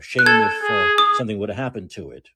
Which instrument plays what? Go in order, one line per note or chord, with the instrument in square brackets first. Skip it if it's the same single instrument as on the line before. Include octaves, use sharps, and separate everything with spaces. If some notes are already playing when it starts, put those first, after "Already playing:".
[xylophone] F#6
[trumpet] A4 [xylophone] G#6
[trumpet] G#4
[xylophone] D#6